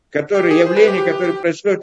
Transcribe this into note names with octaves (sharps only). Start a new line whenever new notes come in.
G4
G#4
C5
B4
G4
G4
G4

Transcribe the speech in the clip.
которые, явления, которые происходят,